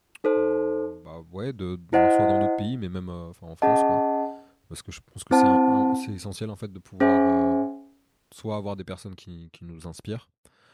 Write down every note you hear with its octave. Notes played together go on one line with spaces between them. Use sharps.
D#4 A4 C5
E4 C5 D#5 F#5
C#4 G#4 D#5 F#5 A5
C4 E4 C5 F#5 A5
C#4 G#4 C5 E5 G#5